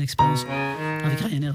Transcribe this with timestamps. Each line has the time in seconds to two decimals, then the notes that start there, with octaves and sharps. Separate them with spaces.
0.19 B2 A#5
0.48 C#3
0.78 D#3